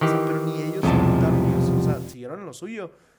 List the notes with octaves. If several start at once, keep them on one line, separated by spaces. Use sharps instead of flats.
D#3 E3 G4
B1 E2 C3 F3 G3 A5